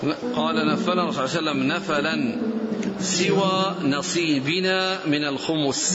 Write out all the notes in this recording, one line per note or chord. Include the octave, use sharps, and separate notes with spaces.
B3
A#3
A3
F#3
G3
G#3
A#3
B3
A3
G3
G3
F#3
F3
F#3
F3
F#3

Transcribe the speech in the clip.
قال نفلنا صلى الله عليه وسلم نفلا سوى نصيبنا من الخمس.